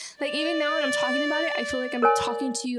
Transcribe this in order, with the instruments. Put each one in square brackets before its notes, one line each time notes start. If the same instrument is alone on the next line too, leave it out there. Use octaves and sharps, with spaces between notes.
[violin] D5
[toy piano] A#4 C#5 G#5